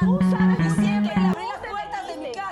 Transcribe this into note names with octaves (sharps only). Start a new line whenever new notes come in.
F#3
F#3
F#3
E3
G#3
F#3